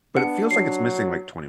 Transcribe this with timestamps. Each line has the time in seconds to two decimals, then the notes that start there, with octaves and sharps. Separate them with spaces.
0.17 B3 D4 F#5
0.51 F#3 C7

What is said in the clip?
but it feels like it's missing like 20